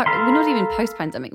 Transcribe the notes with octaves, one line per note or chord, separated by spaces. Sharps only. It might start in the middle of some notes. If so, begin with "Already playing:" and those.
A4 A#4 F5 B5 C6